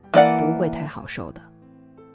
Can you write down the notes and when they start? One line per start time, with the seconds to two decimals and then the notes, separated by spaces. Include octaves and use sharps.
0.14 E3 A#3 D5 F#5